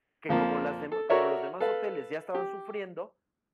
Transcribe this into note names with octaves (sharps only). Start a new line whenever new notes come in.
F2 F3 A#3
A4
F#4 A4 A#4 C#5 D5 E5
A4 B4 F5
G4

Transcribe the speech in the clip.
que como, las dem- como los demás hoteles ya estaban sufriendo,